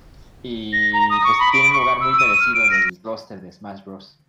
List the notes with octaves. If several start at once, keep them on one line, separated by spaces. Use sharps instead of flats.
A#6
A#5
D#6
C#6
B5
D7
C#6
E6
D#7
F6
D7
A#6